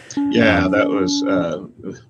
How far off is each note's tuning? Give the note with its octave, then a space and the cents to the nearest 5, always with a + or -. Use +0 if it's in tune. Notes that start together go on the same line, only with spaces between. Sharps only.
C#4 +45